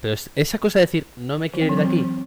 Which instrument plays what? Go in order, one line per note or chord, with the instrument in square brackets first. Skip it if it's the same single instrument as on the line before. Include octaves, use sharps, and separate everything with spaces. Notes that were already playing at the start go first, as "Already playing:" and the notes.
[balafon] E3
C4
F#3
E3
C4